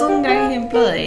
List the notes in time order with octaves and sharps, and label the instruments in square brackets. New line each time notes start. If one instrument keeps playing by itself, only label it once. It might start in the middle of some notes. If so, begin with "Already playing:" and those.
Already playing: [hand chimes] F5
[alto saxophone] G4
G4
G#4
A#4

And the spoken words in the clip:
un gran ejemplo de